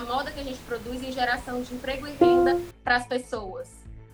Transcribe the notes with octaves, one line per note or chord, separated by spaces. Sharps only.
F4